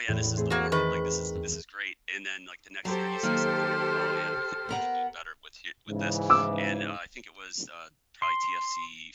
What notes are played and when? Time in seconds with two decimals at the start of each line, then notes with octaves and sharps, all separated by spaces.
0.08 E2 A2
0.37 A3 C4 G#4
0.50 A#3 F#4 E5
0.72 D#3 A#4 B4
2.85 F#3 G4 A4 C5
3.23 D#3 F#3 A#3 F6
4.69 B3 A#4 F#5
5.88 G#2 C#3 E3
6.30 D6 E6
8.22 C6